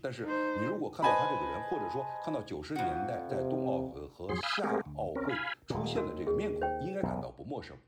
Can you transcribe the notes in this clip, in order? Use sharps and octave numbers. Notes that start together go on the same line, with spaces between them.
D#4 C5
B4 C5 D#5 G#5 A5 B5
F2 F#4
C3
F2 F#3 G#4 C6
F5 G#5 B5 D#6 E6 G6
G#3 A3 C4 G4 G#4 A#4
D2
C4 C#4 A#4
F5 G#5 B5
D#1 A#2
D#2 F#4 A#4
G#4
C5 G5
B1 E2